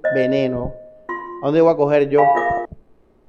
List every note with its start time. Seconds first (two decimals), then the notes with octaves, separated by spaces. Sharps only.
0.04 C5 D#5
1.09 F4 C6
2.18 G4 G#4 F5 G#5 B5
2.35 F4 A#4 E5 D6